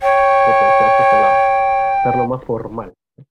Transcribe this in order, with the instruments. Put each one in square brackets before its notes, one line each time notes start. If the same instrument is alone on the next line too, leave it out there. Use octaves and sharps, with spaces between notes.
[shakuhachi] C#5 [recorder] G5